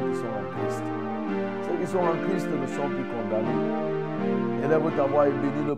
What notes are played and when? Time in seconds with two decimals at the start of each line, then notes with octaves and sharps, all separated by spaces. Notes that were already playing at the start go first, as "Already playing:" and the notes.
Already playing: C3 F3 C4 G4
0.53 A#2 A3 D#4 G4
1.25 A#2 G3 D4 G4
1.98 F3 A3 D4 F4
2.70 G3 D4 F4
3.42 D#3 A3 D#4 G4
4.14 C3 G3 A#3 F4
4.86 A2 A3 D4 F4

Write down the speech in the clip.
qui sont en Christ. Ceux qui sont en Christ ne sont plus condamnés. Élève ta voix et bénis-le